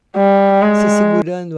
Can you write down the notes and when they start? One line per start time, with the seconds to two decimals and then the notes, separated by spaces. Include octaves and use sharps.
0.17 G3
0.63 G#3